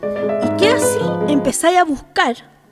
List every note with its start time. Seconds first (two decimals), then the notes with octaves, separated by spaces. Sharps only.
0.03 G#3 D5
0.16 D5
0.23 G#3
0.29 E5
0.42 G#2 E5
0.62 G#2 D5
0.82 G#2 B4
1.01 F3
1.21 G#3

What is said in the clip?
Y que así empezáis a buscar